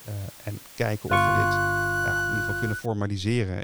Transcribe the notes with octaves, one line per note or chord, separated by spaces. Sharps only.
G1 F4 C#6 F#6